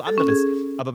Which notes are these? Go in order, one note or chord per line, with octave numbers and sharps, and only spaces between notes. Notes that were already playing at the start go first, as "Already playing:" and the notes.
A4
C#4
G#4